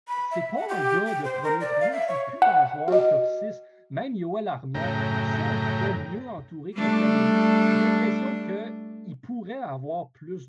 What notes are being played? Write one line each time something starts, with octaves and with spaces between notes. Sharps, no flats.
B5
E5
F#5
G4
G5
C5
A#4
D5
F5
E5
C#5
F#5
F#4 D#5
F#2 A2 C#3 G5 A#5
G3 A3 D4